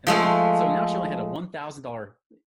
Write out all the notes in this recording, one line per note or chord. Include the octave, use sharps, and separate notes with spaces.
F3 G#3 A3